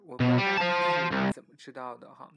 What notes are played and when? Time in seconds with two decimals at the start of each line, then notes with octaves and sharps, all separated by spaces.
0.20 B2
0.38 G3
0.57 C5 A5
1.11 C2